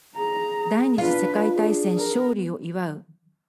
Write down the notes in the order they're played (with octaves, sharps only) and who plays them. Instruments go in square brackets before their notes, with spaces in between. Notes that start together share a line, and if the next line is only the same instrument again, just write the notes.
[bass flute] G#4 [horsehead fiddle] A#5
[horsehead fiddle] D4 B4 [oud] F4
[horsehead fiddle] D4 [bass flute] G#4
[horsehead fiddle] A#4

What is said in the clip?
第二次世界大戦勝利を祝う